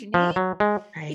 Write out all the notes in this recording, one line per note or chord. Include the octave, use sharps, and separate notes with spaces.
F3
F#3
G#3